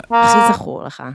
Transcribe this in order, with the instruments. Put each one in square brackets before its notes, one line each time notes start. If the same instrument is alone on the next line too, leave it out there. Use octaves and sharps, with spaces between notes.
[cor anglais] A#3